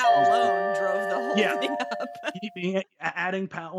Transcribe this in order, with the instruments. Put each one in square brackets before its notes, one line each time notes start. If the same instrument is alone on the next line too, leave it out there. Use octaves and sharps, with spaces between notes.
[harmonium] G4 A#5 [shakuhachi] D5 [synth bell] F5